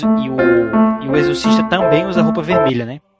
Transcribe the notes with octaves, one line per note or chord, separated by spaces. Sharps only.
A3
C4 F4
A3
C4 F4
A3
E4 A4 C5
A3
E4 A4 C5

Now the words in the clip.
e o, e o exorcista também usa a roupa vermelha, né?